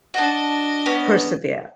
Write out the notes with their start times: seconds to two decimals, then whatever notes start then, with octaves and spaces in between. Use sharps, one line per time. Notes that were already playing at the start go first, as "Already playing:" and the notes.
0.14 D4 F#4 D#5 A5
0.86 B3 C#4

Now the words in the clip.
persevere.